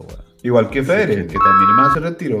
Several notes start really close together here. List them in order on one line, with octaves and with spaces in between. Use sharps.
C#6 E6 G#6